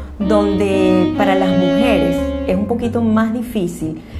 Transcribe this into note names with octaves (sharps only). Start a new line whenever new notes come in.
D#4
D#4
C#4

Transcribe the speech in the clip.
donde para las mujeres es un poquito más difícil